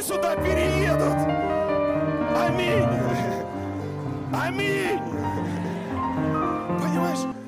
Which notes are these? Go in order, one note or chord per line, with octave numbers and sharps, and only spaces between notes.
G3 D5
D#2
D#5
D3
D4 D#5
G5
D#3
F5
G3
D#5
D4 D5
D#5
D#3
D5
A#3
D5
C2 D#5
D5
A#2
F5
D#5
G3
F5
G3
G2
D3
C2
C3
D#3
A#3 G5
G2
A#5
F3
G3
F2
C6
A#5
D#3
D#6
F4 D6
F3
C4